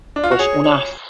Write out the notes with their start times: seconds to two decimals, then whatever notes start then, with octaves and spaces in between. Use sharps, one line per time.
0.16 D4
0.24 F4
0.31 F#4
0.39 G#4 C#5
0.64 C#5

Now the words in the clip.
pues una,